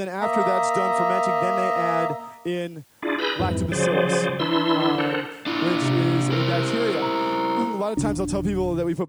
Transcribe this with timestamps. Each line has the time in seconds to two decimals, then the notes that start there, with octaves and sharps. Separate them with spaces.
0.21 A#3 D#5 E5 A#5
3.03 D4 E4 F4 G#4 D5
3.19 G#4 B4 B5 E6 G6 A#6
3.39 F2 G#2 E3
3.72 C#3 F3 F#3 G#4 C5 D5
4.40 E3 D4 E4 C6 E6
4.98 D4 A4 A#4 C5 F#5
5.46 D4 E4 F4
5.82 C3
6.31 E4 A#4 C5
7.02 A#5
7.97 D#1 D#2 C#3 D4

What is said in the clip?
then after that's done fermenting, then they add in lactobacillus, um, which is a bacteria. a lot of times I'll tell people that we put